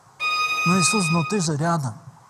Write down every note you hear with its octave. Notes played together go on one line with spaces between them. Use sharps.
D#6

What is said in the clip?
Ну Иисус, ну ты же рядом.